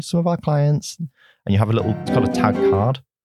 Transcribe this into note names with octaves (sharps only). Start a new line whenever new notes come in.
G#2 D3 D#3 F3
D#3 G3 B3 C#4 D#4 G4
F3 G#3 B3 F4
E3 G3 A3 C#4 G4 C5
A2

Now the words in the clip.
some of our clients. And you have a little, it's called a tag card.